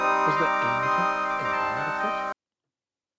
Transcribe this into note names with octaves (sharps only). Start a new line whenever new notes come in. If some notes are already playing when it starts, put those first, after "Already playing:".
Already playing: G3 C4 D#4 D#6
C6
A#5 D6
C6 D#6
D6
C6
A#5 D6
A5 C6
F#5 A5
D#5 G5